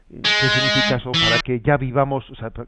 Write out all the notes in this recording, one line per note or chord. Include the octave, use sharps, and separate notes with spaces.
G#3
E3